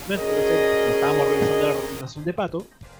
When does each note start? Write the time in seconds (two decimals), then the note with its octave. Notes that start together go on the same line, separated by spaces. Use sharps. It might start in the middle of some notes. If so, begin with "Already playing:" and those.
0.15 C#4 D4 F#4 G#4 A#4 D#5